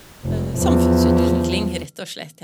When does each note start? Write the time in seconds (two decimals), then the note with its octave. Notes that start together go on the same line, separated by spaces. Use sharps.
0.24 F1
0.56 E2 F3